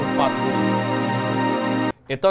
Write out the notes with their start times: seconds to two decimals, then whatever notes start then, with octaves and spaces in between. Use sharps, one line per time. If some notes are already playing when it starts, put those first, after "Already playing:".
Already playing: A#2 G3 C4 D#4 A#5
0.32 A#5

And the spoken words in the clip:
um fato jurídico. Uhum. Então,